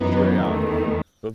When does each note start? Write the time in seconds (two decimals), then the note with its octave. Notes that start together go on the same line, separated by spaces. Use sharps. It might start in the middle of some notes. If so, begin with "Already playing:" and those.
Already playing: F#2 E3 B3 D#4
0.44 E2 D#3 A3